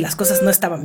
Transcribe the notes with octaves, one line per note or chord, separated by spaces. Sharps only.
C5